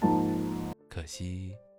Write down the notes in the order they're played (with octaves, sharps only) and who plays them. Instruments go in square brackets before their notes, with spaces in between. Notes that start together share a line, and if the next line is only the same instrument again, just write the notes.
[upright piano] G#2 F3 A#3 D#4 A5